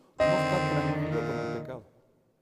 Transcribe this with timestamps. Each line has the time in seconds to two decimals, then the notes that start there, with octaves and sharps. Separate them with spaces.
0.20 F2 D3 D#3 C4 D#5
1.11 A#2